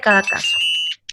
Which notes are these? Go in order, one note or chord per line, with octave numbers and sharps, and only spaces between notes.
E7
E7
F7
F#7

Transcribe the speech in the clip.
cada caso.